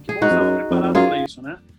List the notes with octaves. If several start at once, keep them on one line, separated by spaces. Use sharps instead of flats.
G#4
G#2 D#4 F#4
F2
F#2
F2
F2
F#2 F4 G#4